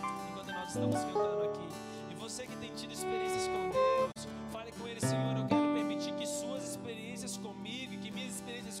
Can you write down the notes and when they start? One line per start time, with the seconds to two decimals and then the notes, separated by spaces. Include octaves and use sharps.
0.03 C6 D6
0.49 A5 G6
0.74 A2 B3 D4
0.92 D4 F#5
1.15 G#4 D#5
2.98 F#4
3.73 C5
5.03 C3
5.51 D4